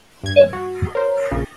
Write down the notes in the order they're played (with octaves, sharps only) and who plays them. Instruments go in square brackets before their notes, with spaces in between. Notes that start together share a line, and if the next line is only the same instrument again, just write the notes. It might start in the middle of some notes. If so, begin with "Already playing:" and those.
[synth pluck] G2 G#6
F#4
[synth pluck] A#4 C5 [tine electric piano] C#5
[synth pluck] A#1 A#2 C#3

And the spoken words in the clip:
em,